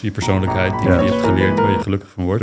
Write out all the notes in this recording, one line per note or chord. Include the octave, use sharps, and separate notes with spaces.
A#1 A#5
A#1 A#5
A#1 B5
C#5
A#2 C#5
B4
E3 A#4
B4
G#2
A#4